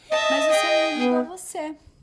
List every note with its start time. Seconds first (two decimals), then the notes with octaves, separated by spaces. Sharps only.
0.11 D#5 E5 A5
0.51 G#4 G5
0.94 B3